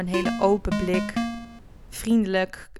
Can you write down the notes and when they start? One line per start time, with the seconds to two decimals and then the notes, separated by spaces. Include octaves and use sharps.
0.14 F4
0.25 A#3
0.72 G#3
0.94 G#3
1.16 A#3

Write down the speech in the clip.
Een hele open blik, vriendelijk.